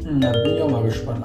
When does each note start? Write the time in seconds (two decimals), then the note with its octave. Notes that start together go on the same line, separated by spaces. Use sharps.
0.22 D5
0.34 A#4
0.45 G#4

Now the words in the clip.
Hm, da bin ich auch mal gespannt.